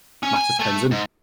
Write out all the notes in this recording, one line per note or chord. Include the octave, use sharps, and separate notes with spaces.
C#4
G#5
A3
G#2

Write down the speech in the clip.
macht es keinen Sinn.